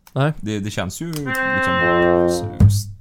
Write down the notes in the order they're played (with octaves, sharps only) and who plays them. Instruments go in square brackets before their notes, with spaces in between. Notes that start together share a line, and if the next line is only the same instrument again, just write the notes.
[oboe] C4
[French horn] F2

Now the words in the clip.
Nej. Det, det känns ju liksom